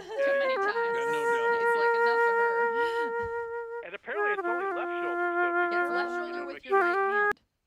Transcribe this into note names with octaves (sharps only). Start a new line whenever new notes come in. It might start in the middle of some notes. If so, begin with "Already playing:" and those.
C#5
C5
G4
G#4
A#4
G#4
G4
F4
G4
F4
G4
F4
G4
G#4